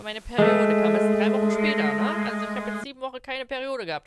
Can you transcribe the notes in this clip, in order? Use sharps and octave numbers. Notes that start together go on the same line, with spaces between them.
G#3 A3